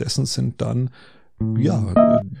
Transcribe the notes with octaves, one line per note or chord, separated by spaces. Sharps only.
A2
A#3 D#5 E5